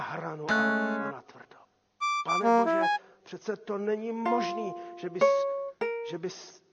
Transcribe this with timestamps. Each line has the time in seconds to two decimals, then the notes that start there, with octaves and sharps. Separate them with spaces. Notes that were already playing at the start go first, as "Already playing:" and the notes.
0.49 G#3 A3 C#4 F#6
2.01 D6
2.28 D6
2.43 A#3
2.65 E4
2.82 G#5
4.25 F4
5.21 C#5
5.81 A#4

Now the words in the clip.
hranu a, a na tvrdo. Pane Bože, přece to není možný, že bys, že bys